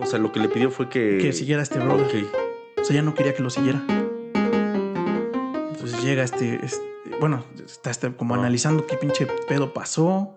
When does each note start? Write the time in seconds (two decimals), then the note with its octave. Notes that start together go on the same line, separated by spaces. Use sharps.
0.02 G4
0.40 G4
0.51 G#4
0.61 G4
1.71 D#4
1.80 F4
1.90 G4
1.98 G#4
2.34 C5
2.38 A#4
2.77 G#4
3.18 C5
3.56 C#4
3.89 G#3
3.97 A#3
4.35 G#3
4.45 A#3
4.53 G#3
4.74 G3
4.95 F3
5.06 G#3
5.15 A#3
5.34 C4
5.54 D#4
5.93 F4
6.33 G4
6.72 G#4
7.12 A#4
8.70 A#4
8.90 C5
9.09 C5
9.29 A#4
9.48 A#4